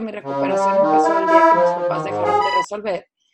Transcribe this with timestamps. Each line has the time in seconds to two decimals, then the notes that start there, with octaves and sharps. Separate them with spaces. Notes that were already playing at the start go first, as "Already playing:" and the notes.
0.23 C#3
0.47 G3
0.81 D#3
1.03 E4
1.26 E4
1.55 F3
1.75 F3
1.89 D#3
2.06 G#2
2.24 G#4
2.41 B5